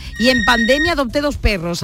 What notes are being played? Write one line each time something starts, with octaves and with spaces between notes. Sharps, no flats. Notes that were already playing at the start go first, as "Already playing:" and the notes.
A#6